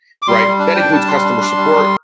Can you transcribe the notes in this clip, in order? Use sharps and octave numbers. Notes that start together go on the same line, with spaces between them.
D6
G3 C6
G3
D4
A5
D4 G5
G3 A5
G3 C6
D4
D4
G3
G3